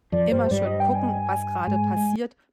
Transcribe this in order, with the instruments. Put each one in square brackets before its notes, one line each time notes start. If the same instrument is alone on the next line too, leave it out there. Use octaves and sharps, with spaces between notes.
[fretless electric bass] F2 F3 [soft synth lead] D5
[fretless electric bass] G2 G3 [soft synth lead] C5
[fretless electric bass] G2 G3 [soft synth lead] D5
[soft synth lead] D#5
G5
G#5
[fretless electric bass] G#2 G#3
G#3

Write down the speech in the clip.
immer schön gucken, was gerade passiert